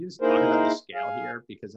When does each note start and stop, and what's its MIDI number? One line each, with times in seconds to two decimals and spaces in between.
0.22 0.72 58
0.22 0.72 63
0.22 0.72 64
0.22 0.72 68
0.22 0.72 70
0.22 0.72 72
0.95 1.31 68
0.95 1.31 77